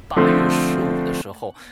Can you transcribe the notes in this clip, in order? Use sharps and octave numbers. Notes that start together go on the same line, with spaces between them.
D3 F3 A3 C4